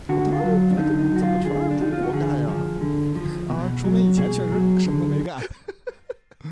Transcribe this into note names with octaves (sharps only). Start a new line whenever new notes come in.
D3 F#4
F4
F#3
D4
D3 D#4
D#4
F#3 F#4
F4
D3 G#4
D4
F3 D#4
F4
F#4
D3 G#4
F3
D3
F3
B2
F#3
B2 G#4
F#3
D3